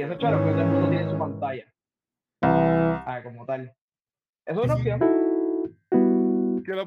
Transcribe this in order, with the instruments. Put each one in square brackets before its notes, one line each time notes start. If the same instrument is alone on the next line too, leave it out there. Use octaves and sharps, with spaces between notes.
[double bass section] G#2 D#3 E3 C#4
[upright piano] C2 [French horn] E3
[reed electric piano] D2 B2
D#4 E4 F#4 A4
G3 B3 E4 F#4